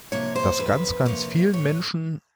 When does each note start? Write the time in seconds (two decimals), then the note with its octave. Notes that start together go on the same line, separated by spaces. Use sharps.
0.12 C3 F3 A#3 C#5
0.36 C5
0.59 F2 B4
1.06 C3 F3 A#3 C#5
1.53 A2 C#5